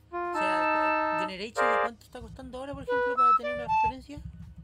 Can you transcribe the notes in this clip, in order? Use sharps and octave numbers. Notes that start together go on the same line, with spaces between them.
F4
D#4 A5 E6
G#4 A#4 C5 D5 F5
B4
E6
D5
A5